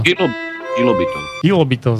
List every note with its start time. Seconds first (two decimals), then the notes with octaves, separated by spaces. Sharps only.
0.17 E4
0.63 C5
1.09 D6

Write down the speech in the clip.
Kilo, kilobitov. Kilobitov